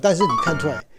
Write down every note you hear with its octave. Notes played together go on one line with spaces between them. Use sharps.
B5
C#6
D6
F#2 F6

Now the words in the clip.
但是你看出来。